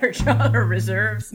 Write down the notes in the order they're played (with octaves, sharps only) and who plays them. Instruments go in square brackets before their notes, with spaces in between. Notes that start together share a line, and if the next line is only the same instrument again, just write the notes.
[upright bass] A2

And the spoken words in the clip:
her, her reserves.